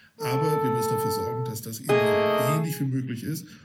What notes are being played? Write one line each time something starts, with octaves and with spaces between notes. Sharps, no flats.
A4
A3 A#3 D#4 G#4 D#5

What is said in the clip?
Aber wir müssen dafür sorgen, dass das eben so wenig wie möglich ist